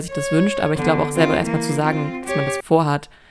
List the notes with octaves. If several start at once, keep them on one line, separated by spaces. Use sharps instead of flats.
C#5
D3 B3
C4 F4
E3 A#3
C4 F4
G4 C#5